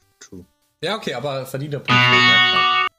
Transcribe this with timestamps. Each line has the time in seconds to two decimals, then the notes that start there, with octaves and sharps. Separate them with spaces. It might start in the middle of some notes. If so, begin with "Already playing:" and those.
1.90 B2 D#6 F#6 F7
2.13 F#4
2.56 D6